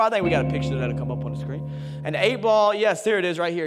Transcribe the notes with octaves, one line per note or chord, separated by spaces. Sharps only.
D2 C4 F4 C#7 E7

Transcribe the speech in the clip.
I think we got a picture that'll come up on the screen. An eight ball, yes, there it is right here.